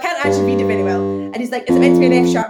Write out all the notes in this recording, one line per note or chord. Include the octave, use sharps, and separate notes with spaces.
G2
F2